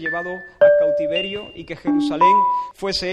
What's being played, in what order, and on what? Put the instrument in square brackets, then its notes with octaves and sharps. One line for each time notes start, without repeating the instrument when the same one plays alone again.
[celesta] A6
D5
F7
D4
B5